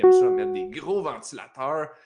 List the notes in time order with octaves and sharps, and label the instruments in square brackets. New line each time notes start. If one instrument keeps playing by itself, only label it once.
[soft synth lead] F#4